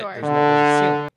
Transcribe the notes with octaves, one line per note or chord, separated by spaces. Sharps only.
D3